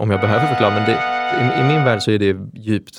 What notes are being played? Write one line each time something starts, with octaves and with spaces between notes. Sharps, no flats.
B3 A4 D#5 F5 F#5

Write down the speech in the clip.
om jag behöver förklara, men det, i, i min värld så är det djupt